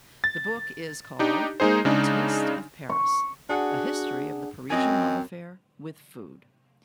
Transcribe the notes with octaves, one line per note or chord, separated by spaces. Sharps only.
A6
D4 D#4 G4
G#3 A#3 D#4 G#4 C5
C#3 G#3 D4 D#4
C#6
D4 F#4 G#4 F#5
F#2 C4 D#5 G#5